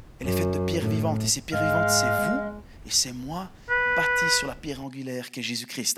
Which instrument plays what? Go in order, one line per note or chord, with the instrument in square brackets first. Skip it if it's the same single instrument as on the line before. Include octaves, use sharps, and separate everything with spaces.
[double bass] F#2
A2
[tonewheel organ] G#2 [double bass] G#3 [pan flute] D#5 [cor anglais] F5
[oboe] B4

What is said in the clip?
elle est faite de pierres vivantes. Et ces pierres vivantes, c'est vous et c'est moi bâti sur la pierre angulaire qui est Jésus-Christ.